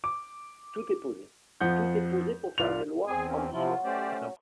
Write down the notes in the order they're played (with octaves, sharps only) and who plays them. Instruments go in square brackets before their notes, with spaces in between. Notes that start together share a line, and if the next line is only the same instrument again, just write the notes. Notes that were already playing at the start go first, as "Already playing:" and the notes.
[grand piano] D6
F2 F3 F#5 G6
C2 F4 D5 F7
[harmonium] E2 C4 [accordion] G#4 G#5
[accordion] A#3 C#4
[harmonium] C3 F3 E4 [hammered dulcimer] F#3 [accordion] F4
[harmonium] A3 C#4 [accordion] G4 C5 D5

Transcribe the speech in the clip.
tout est posé. Tout est posé pour faire une loi ambitieuse. Alors,